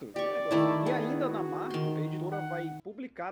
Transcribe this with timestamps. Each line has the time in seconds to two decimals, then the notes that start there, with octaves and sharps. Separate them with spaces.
0.16 G4 D5 C#6
0.51 D#3 A3 E4
0.86 B3 G#4
1.26 F#4
1.70 D#3 C6
2.32 F#5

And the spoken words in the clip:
que negócio é? E ainda na Marvel, a editora vai publicar